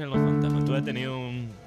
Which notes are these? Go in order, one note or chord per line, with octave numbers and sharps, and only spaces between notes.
D3 A3